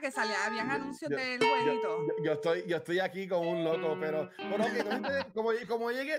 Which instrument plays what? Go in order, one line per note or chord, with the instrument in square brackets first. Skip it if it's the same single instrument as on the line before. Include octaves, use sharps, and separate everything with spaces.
[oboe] G#4 [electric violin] A5
[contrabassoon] B1
[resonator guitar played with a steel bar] A4 A#5
[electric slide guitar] E5
F#3 F#4
G#3 D#4 G4
F#2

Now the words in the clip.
Que salía, habían anuncios del jueguito. Yo, estoy, yo estoy aquí como un loco, pero, pero no sé como, como llegué